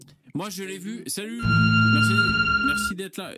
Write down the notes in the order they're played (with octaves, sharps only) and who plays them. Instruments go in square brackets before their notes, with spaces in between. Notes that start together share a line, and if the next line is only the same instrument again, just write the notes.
[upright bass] A2 E3 [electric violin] F6
[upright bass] C#2